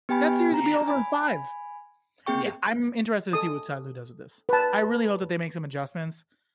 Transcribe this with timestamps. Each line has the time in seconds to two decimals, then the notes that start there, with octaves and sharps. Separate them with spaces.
0.09 B3 G4 G5 G#5 B5
0.54 A#5
0.88 G#5 B5
2.26 A#3 C4 G#4 G5 C#6
3.33 A4 D#6
4.49 B4 A5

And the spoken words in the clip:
That series would be Yeah. over in five. Yeah. I'm interested to see what Ty Lue does with this. I really hope that they make some adjustments.